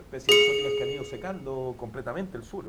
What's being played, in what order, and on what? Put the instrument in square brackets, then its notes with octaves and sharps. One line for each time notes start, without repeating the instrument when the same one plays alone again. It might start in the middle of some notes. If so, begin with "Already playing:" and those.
[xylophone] G#4 C#7